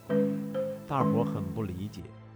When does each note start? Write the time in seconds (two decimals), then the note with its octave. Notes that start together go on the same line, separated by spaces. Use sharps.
0.09 D#3 G#3 C#4 B4
0.54 C5
1.00 D#3 G#3 C#4